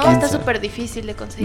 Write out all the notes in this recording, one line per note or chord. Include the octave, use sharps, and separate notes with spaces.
A4 E5 G5 B5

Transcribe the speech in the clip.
¿Quién Está súper difícil de conseguir.